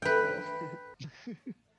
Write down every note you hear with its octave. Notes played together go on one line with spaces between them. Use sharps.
B4 G5